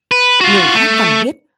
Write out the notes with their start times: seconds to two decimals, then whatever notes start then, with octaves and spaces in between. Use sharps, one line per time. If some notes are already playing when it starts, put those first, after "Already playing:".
0.11 B4
0.41 F4 F#4
0.75 A3